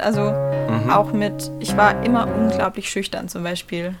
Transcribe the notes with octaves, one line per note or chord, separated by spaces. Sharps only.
C#3
D#4
C2
F#2